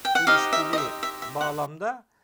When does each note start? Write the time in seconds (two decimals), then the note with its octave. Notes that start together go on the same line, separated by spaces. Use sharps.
0.05 G5
0.15 F#5
0.27 D#4 G4 C5 D#5 F5
0.53 E5
0.73 D#5
0.78 E5
1.03 E5
1.22 E5
1.41 F#5